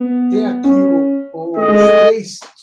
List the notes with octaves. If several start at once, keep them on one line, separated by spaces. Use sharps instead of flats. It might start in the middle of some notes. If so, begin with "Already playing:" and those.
Already playing: B3
C#4
A3 D#5
G#3
A3